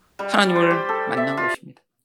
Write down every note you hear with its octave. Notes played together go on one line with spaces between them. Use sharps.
G3
D5
C5
G4
A4
E5
F4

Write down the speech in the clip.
하나님을 만난 것입니다.